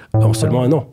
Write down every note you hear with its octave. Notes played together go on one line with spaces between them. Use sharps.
A2
D#3